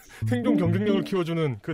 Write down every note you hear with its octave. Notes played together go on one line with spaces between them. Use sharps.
A2
A3 D4
A2
A3 D4